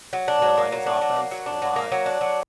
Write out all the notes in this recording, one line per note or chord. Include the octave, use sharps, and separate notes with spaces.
F#3
D4
F#3
A#3
F#3
D4
F#3
A#3
F#3
D4
F#3
A#3
F#3
D4
F#3